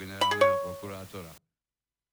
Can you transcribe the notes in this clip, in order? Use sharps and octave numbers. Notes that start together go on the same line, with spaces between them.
B5
G#4
C#5